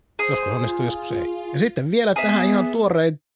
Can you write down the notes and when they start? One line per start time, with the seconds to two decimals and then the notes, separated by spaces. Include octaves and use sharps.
0.19 G#4 C5
0.63 F4
2.16 B3 G#4 E5